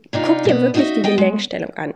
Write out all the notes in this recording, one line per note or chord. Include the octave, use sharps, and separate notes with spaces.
C3 D4 D#4 F4
B2 B3
D#4 F4 F#4 A4 D#5 E5
B3 D#5 G5
G#3